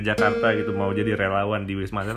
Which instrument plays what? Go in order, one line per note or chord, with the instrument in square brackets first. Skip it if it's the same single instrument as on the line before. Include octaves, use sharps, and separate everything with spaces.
[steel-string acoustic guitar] A#3